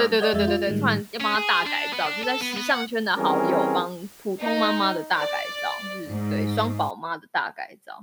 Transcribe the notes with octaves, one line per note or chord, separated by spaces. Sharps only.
D5 D#5 F#5 G6 G#6
F2 G#3 G#4 E5 A6
F4
A2 D#3 G3 G#3
C#4
G#4
D4
B3
D4
A4
B3
B3
F#5
E3 G3 C4 C#4 G#4 A#4
D#4
D5
G#2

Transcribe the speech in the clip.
对对对对对对对，突然要帮她大改造，就是在时尚圈的好友帮普通妈妈的大改造，就是对双宝妈的大改造。